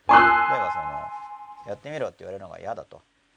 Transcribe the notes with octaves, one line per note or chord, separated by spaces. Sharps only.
G#5 A5 C6 D#6 E6 F#6